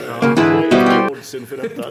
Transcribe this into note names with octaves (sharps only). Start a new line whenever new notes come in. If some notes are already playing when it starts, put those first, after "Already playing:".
B1 C#3 A#3
G#2 D3 E3 E4 G#4 B4
B2 G3 E4 F#4 C5 D#5
G5 C6